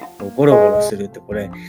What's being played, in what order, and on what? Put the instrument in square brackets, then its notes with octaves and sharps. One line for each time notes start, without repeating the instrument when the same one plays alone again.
[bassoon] G#3